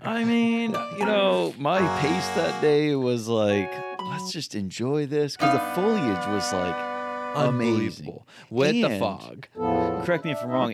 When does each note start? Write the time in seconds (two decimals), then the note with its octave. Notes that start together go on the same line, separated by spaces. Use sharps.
0.09 A#3
0.74 D5
1.01 F#3 G3 B3 C4 G#5 A#5 F6
1.77 F#2 F#3 A#3 F#4 G#4
3.50 F#4 C#5 G#5
3.99 F#3 B5
5.40 G2 B3 D#4 B4 D5 F5 F#5
9.57 E2 A2 F3 B3 A4
10.04 C#3 B4
10.22 D4 E5
10.48 A2 C4 D#4 D#5 E5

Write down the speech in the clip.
I mean, you know, my pace that day was like, let's just enjoy this because the foliage was like amazing Unbelievable with the fog. Correct me if I'm wrong.